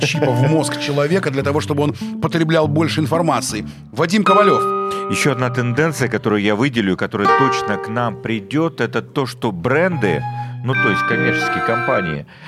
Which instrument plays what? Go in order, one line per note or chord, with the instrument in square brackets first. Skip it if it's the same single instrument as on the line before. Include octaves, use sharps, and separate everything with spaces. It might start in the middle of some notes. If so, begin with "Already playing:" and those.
[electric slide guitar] D4
[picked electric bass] G2
A3
G#2
C4
D2
[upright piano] G3 [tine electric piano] D#6
[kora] G4 A#4
[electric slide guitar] B2 [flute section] G#5
[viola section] G3 D4 [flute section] D6 [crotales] G6 D7
[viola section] D#3 D#4 [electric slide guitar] F#3
[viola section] F4 [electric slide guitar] A#4 F#5 [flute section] E6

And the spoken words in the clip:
чипа в мозг человека для того, чтобы он потреблял больше информации. Вадим Ковалев. Еще одна тенденция, которую я выделю, которая точно к нам придет, это то, что бренды, ну то есть коммерческие компании,